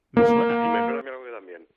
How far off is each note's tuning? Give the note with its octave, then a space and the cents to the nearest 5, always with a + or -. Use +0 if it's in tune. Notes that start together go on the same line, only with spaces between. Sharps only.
A#3 +5